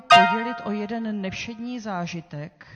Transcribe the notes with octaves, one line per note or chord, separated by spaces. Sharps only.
F5 A#5 D#6 G6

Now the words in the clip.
podělit o jeden nevšední zážitek,